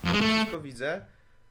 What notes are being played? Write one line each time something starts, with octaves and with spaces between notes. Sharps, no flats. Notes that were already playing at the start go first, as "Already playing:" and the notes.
F2
G#3
A3